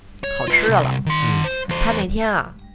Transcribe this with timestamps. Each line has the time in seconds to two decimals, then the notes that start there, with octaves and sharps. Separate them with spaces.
0.24 C#5
0.48 F4 B4
0.69 C2
1.06 D#3 C6
1.44 C5
1.69 E2 C5